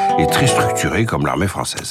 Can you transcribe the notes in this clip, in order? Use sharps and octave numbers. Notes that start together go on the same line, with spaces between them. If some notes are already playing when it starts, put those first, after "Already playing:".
Already playing: G3
B3
E3
A2 F#4
E4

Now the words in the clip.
et très structurée comme l'armée française.